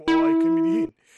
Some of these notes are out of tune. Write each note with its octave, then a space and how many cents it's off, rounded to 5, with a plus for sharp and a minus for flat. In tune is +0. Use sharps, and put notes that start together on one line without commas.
E4 -15